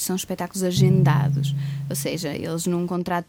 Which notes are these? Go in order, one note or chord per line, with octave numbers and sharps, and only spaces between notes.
C#3 E3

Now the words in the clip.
são espetáculos agendados. Ou seja, eles num contrato